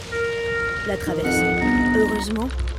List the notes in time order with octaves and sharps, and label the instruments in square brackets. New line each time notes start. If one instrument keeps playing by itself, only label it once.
[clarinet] A#4
[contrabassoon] D#3
[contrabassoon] F2 [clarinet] F#5
[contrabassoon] G1 [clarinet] A#5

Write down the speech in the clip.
La traversée, heureusement,